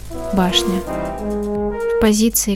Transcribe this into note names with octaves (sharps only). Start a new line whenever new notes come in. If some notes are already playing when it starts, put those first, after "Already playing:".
F#3 B3 E4
A#3 B3 F4
E3 G3 C4 D#4
G#3
A#4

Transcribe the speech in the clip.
башня– позиции,